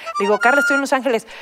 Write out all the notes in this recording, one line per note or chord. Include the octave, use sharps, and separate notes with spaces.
E5
D6
A#5
F#5
F6